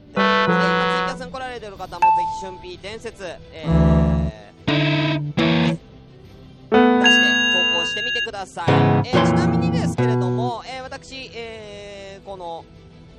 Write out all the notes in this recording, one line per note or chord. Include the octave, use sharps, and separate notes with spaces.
G3 A3 B4
F3 F#3 A4
A5
D2 E3
D3 D#4 E4
E3 A#3 C#5
A3 B3
G#6 F7
G#2 C#3 E3 G#3 B3
F2 A#2 E3 C#5 C6
B2